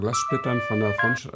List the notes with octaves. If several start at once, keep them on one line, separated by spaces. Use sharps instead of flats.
D6 E6
E5
D5
F5 C6 G#6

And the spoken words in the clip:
Glassplittern von der, Front,